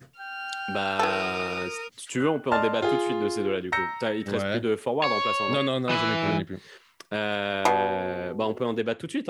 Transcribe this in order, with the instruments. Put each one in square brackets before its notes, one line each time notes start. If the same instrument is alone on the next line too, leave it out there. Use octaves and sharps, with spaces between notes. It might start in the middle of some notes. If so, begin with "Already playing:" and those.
[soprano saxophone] G5 [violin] F6
[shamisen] E3 A4 [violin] A#4 D#6
[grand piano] F#6
D5 D#5 A5 C6 F6 A6
F4 G#4
A#5 E6 G6 A#6 C#7
[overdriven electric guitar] C#5
E3 B4
[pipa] B2